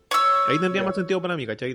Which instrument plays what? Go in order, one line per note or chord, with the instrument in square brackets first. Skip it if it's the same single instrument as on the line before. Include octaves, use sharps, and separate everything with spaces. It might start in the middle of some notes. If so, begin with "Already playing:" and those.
[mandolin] C#5 E6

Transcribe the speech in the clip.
Ahí tendría más sentido para mí, ¿cachai?